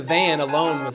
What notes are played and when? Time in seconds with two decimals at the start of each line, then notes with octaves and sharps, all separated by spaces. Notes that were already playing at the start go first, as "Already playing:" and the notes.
0.08 A4 G#5 A#5
0.26 C4
0.48 B4 G#5 A5 F#6
0.64 C#4 G#4 D#5